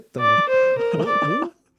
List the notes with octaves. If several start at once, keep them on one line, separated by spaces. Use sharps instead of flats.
D5
C5
A#4
D5